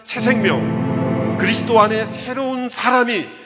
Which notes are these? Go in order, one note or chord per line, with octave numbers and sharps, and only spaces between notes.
F#2 A2 C3 E3 F3 A3